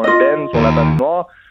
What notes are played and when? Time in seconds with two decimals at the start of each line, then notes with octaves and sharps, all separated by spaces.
0.04 F4 D#5
0.54 D#2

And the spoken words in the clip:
un Ben sur la patinoire